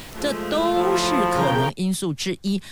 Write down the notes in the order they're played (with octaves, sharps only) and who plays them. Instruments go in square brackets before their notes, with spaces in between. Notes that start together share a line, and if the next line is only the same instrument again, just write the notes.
[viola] F3 G#3 [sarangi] A3
[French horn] F3 [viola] F#3 E4
[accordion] C#3 [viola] C#4 G5 [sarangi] A#4